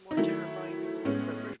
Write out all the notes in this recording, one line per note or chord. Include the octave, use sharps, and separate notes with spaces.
D#4
D#3 F#3 A3 E4
A2 G#3 B3 C#4